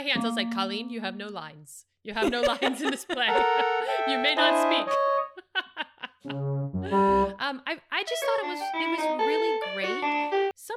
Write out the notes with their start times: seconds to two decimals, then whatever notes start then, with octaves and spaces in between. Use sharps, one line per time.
0.16 A#3
3.28 A4 A#4 F#5 A#5
3.88 A4 E5 G5
4.36 D4 E4 C5 D#5 E5 G#5
4.87 C#5 D#5
6.24 C#3
6.73 F#2
6.91 G3
7.07 C2
8.07 E5
8.22 C#5
8.43 D4
8.60 G5
8.73 E4
8.98 D#4
9.19 A4
9.62 D5
9.84 F#4
10.02 D4
10.32 G4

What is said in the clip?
hands. I was like, Colleen, you have no lines. You have no lines in this play. you may not speak. um, I, I just thought it was, it was really great. Some